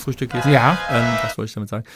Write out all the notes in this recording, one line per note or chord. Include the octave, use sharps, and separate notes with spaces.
B4 C5 D#5 F5 G#5
A#3 D#4 B4 E5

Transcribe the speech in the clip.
Frühstück gehst. Ja. Ähm, das wollte ich damit sagen.